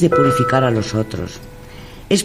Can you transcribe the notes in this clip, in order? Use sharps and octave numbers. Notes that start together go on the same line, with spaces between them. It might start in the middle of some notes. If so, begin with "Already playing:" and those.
B4 E6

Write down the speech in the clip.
de purificar a los otros. Es